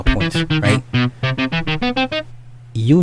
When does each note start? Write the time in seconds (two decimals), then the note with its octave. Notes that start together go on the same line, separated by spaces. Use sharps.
0.06 C3
0.20 E3
0.35 E3
0.51 D#3
0.65 C3
0.94 B2
1.23 C3
1.39 C3
1.53 E3
1.68 D#3
1.83 B3
1.97 C4
2.12 D#4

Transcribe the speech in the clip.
points, right? You